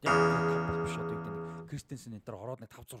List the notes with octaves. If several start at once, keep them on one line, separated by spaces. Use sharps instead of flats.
E2 C#3